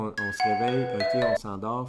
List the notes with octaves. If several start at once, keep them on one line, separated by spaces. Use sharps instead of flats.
G#6
F#5
B4
E5
D5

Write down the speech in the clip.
on, se réveille, OK, on s'endort.